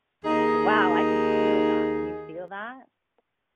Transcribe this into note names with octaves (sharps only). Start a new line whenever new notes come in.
D#2 D#4 G#4